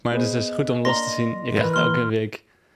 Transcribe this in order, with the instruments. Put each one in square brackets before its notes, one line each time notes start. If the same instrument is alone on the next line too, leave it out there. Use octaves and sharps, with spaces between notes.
[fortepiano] B3 G#4 C5 [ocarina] D#5
[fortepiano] A#3 D4 A#5 [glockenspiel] C6 A#6
[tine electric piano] E3 A#4 B4
[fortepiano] D#2 [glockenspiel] C6 F6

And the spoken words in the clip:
Maar het is dus goed om los te zien. Je Ja. krijgt elke week